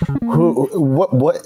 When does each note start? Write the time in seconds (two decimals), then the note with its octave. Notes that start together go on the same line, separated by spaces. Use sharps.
0.02 E3
0.08 C#3
0.15 C#4
0.22 A#3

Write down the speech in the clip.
who, what, what?